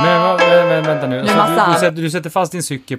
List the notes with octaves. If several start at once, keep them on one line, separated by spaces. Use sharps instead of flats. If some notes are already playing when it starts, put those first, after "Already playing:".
Already playing: A3
E4 A4 C5
B2
G3 B3 E4
B2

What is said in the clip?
Men vä- vä- vänta nu, alltså, du, massa- du, sätter, du sätter fast din cykel